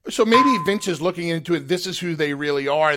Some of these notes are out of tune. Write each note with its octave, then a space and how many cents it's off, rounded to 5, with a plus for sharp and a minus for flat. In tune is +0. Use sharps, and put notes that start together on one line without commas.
C6 -35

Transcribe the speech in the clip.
So maybe Vince is looking into it. This is who they really are.